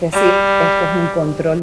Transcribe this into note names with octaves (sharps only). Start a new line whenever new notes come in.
G3